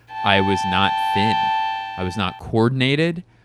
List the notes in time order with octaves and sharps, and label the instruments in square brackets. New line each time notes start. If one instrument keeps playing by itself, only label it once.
[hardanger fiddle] G5 A5